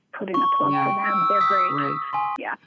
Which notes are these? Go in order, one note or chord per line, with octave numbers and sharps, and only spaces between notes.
C#6
G5
E6
D#6 B6
G#5 C6